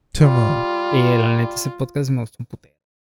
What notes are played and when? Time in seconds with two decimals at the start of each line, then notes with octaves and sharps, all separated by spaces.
0.23 G3 F4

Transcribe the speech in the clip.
Sí, mo. Y la neta, ese podcast me gustó un putero.